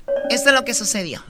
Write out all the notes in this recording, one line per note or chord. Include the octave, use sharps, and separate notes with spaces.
C#5
D5
C#4